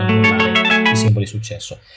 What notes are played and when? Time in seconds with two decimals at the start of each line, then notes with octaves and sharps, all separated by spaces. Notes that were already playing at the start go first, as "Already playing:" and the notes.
Already playing: F#3
0.09 A3
0.24 A4 C#5
0.40 F#3 A4 C#5
0.55 C#5 E5
0.65 A5
0.70 A3 E5 G#5
0.86 G#5 B5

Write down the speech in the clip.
annullare i simboli successo.